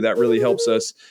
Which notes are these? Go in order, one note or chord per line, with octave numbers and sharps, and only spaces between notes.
A#4
A4
G#4
G4
A#4